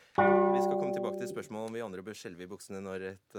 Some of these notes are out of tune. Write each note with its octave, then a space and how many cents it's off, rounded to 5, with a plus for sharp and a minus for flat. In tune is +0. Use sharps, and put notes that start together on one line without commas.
G3 +0 F#4 -45